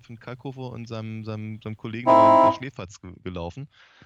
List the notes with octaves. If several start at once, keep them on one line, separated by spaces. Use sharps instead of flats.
C4 D#4 E4